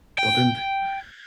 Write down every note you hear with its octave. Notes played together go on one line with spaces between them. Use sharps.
G5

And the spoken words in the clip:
potente.